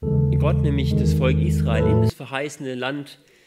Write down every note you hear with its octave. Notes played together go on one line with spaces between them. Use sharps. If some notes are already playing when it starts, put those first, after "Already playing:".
D#2 C#3 E3 G#3 A4
E2 D#3 G#3
B4
A2 F#3 A3 A4